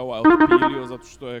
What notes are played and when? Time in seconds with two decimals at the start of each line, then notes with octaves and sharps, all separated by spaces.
0.24 D#4
0.30 F4
0.40 D#4
0.51 F4
0.62 D#4